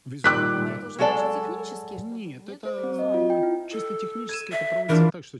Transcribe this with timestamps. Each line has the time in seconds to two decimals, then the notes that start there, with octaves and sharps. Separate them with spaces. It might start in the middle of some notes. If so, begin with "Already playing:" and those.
0.24 A#2 D#3 G3 D6 F#6 B6
0.99 F#3 G#3 F4 A4 D5 A5
2.65 C5
2.83 C4
2.99 D#5
3.14 F4
3.30 G5
3.43 E4
3.72 A4
4.29 G#6 D#7 E7
4.52 E5
4.89 E3 D4 F4 A#4